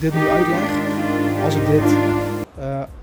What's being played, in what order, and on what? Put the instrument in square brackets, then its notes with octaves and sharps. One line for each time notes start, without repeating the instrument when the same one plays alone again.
[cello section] G#2 D#3 D#4 G4
D4 F4
D4 F4
D#4 G4
D4 F4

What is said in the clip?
dit nu uitleg, als ik dit uh,